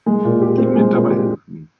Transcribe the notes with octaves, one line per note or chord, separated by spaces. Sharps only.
G#3
A#2
G4
C4
G#3
A#2
G4